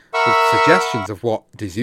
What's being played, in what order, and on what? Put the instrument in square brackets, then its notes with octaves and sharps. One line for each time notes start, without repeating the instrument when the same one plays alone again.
[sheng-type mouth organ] A#4 E5 F#5 B5 C#6 E6